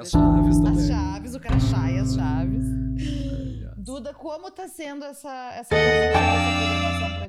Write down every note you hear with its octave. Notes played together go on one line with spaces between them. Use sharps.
G#1 D2 E3 D4
A1 C3
D#2 D#3 A4 D#5 F#5
F2 D4 D5 F5 G5 A5 E6